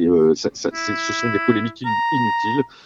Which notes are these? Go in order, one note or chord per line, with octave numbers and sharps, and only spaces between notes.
E4
A#5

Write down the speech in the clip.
euh, ça, ça, ce sont des polémiques inutiles.